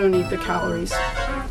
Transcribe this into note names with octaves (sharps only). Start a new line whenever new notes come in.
G#2 C3 E5 E7
E4
A2 F#6
C5 C#5 E5 F#5 A5 A#5
A#4 C5 C#5 F5 F#5
C4 C#4